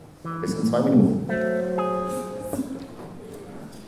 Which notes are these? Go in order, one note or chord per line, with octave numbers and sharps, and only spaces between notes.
E3
F#3 A3 C5
G#4